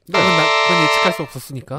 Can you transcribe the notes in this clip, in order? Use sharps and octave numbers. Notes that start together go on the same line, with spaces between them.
A4 D5 E5 A#5 C6